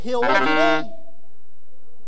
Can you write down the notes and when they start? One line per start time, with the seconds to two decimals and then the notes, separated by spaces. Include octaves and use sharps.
0.22 B2
0.28 C3
0.34 G3
0.40 C3
0.46 D#3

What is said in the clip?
Jehová Jireh,